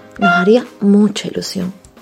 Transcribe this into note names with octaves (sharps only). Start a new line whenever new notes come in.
F5